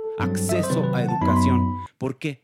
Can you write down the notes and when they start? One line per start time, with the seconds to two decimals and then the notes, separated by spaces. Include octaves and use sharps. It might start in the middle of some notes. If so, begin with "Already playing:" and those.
Already playing: A4
0.20 G2 F#3 C4
0.49 E5
0.55 D#5
0.63 C5
0.70 C3 D#3 F#3 C4 B4
0.83 B4
0.95 F#5
1.09 A5
1.21 F#2 F#3 B3 D#4 B5
1.28 C6
1.37 B5